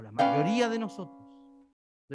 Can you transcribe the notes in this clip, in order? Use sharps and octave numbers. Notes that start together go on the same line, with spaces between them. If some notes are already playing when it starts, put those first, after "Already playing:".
C#4 B4 D5 F5 G5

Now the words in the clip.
la mayoría de nosotros, de